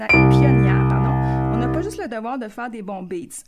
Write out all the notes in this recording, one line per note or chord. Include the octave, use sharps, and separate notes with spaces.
C2 D7